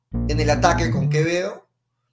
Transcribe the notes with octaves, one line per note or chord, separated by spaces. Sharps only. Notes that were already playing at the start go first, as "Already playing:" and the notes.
A#1 A#3
A#2
A#1 B3
D4
A#2 B3
A#3
D3 F#3